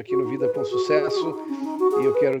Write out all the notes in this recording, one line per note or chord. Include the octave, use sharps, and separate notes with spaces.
F#4
D#4
B4
G#4
F#4
F#4
G#4
G#4
F#4
D#4
D#4
C#4
D#4
F#4
G#4
G#4
B4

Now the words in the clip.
aqui no Vida com Sucesso. E eu quero